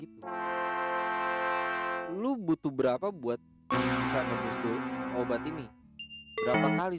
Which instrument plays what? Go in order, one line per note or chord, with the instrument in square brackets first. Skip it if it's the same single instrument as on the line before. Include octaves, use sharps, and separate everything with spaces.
[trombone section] F3 A3 C4
[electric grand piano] C2 B2 C4 C#6
[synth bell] F7
A4
E3 G#3 D#4 E5 A#6 C#7